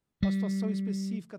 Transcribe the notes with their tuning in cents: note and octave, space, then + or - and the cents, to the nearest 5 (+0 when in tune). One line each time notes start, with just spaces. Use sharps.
G3 -15